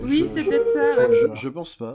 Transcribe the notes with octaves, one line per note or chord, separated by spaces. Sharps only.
G4
A#4
A#4
A#4
B4
A#4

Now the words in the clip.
Oui, Je- c'est peut-être ça, ouais. Je, pense pas.